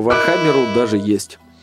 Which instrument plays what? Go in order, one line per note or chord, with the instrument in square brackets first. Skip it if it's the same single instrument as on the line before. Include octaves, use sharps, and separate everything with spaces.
[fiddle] E4 [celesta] A#4 D#5 [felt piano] D6 F#6 D7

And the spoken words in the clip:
Вархаммеру даже есть.